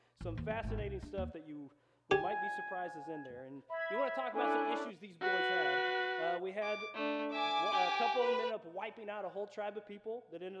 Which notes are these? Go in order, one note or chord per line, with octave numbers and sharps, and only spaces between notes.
A1
D#2
G1
G#1
C2
D4
D#2
G4 G#5
E5 B5 G#6
C#4 D4 E4 A4 G#5 D6 F#6
F#4 B4
D6
A3 D4
E5 G#5 D6
G4
B4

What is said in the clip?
Some fascinating stuff that you would, might be surprised is in there. And you want to talk about some issues these boys had. Uh, we had a couple of them ended up wiping out a whole tribe of people that ended